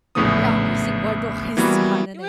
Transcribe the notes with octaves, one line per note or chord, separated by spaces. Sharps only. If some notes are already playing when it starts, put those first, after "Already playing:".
A#1 E2 A2 C#3 B3 D#6
E3 G3 A#3 B3 F#4